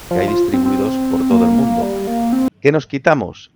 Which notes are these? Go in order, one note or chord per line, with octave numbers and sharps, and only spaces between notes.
F3
F4
C4
C4
A#3
G3
A#3
C4